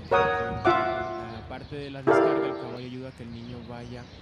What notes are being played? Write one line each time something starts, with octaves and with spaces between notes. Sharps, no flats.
A#4 C#5 F#5 D#6
F4 E5 F#5 D6
E4 G4 A4 A#4 D5 F5